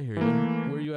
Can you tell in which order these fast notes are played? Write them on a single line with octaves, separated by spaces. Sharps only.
E3 A#3 A3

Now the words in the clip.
hear you. Where are you